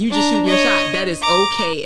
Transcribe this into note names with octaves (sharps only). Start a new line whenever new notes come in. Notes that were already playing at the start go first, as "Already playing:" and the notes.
D4 A#5
C#5 D#5
A#5 D6